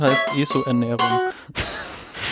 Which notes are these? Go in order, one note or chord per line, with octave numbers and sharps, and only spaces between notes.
C#5 E5
C6
C#5
C#5 F#5 C6
F#4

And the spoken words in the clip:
heißt ESO-Ernährung.